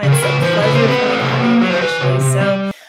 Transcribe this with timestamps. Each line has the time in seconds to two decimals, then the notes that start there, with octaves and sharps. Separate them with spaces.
0.03 C#3
0.12 A#4
0.22 C#3 B4
0.42 E3 C5
0.62 C#3 B4
0.75 C5
0.82 C4
0.88 B4
1.02 A3
1.21 C3
1.42 A#3
1.61 F#3
1.70 C5
1.81 D#3 B4
2.01 C3
2.21 C3
2.40 G3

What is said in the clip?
It's a pleasure for me to have you on, actually. So,